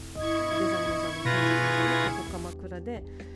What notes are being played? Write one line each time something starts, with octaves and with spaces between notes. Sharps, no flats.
E4 D#5 C#6 G#6
B2 F4 G#4 B4 A#6